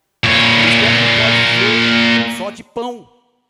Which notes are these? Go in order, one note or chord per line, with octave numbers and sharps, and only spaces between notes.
A#2 C#5